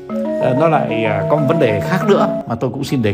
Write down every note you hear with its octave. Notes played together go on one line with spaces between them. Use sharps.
A3 C#5
D#4 D#5
D#3
D#3
A3
D#4 E5
D#3
D#3
A3
D#4
D#3
D#3
A3
C#4 E5